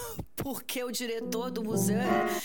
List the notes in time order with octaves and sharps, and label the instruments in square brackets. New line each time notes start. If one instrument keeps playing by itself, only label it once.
[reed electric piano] F#3 B3
B2 F3 G3
[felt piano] G#3 F4 F#4 [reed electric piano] F#5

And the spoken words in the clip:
porque o diretor do museu é,